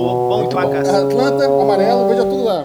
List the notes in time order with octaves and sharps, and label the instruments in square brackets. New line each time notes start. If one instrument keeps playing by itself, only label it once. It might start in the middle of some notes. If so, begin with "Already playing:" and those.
Already playing: [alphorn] B2
C#3
C#3
G3